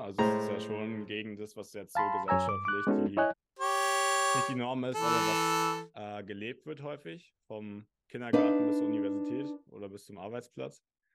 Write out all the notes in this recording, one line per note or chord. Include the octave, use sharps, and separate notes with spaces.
A2 G#3 C5 A#5
F5 A5 B5 C6
F#2 C#5 G#5 A#5 E6
G2 D6
D6 F#6
G#3 B3 C#4 D#4 F#4 A4
E4 C#5 D#5 G#5 F#6
G4 C#5
E3 A4
D4 D#4 B4 F5